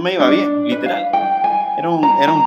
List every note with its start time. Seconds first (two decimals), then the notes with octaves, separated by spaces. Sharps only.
0.20 D4
0.72 B4
0.86 F5
1.13 G5
1.44 G#5
2.03 A#5
2.28 A#5